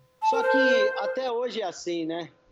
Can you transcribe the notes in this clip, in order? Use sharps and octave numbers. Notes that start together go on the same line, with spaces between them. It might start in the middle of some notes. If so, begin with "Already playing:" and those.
A5
A#4
C5